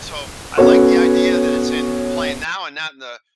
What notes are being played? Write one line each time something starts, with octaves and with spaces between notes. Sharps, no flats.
B3 C#4 F#4 A4 C#5